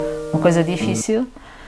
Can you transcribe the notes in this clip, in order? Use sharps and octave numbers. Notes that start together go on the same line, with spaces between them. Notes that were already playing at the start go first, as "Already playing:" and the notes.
Already playing: D#3 A#4 D5
D#3
A2